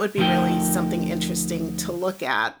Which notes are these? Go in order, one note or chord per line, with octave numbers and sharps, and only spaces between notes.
D2 F3 A3 D#4 A#4 G5